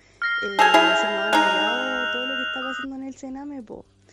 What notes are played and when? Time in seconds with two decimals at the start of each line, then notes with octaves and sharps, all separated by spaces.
0.22 F6 A#6 C7
0.59 G#4 A4 G#5 G6 A#6 F7
0.74 E4 G#4
1.33 G#3 D#4 F#6 F7
1.67 E6
2.62 D#6